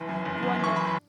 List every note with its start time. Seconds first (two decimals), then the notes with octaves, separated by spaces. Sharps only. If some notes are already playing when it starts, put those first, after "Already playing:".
Already playing: F#1 E3
0.09 F#2
0.25 F#1
0.43 F#2
0.59 E3 C#6
0.76 B5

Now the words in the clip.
Cuando